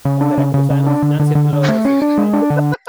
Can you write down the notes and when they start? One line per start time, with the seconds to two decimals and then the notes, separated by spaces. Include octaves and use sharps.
0.05 C#3
0.21 D4
0.38 C#3
0.54 C#3
0.70 C#3
0.87 D4
1.02 D3
1.20 D3
1.35 D3
1.53 D3
1.68 A3
1.85 C#4
2.02 D4
2.18 G#3
2.33 D4
2.50 D3